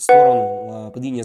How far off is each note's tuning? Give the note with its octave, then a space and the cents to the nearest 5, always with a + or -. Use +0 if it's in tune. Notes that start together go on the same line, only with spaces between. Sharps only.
B4 +10 F#5 +0